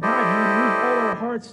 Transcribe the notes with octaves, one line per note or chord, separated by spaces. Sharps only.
E4 G4 A4 C5 D5 D#5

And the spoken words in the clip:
God, you would move all our hearts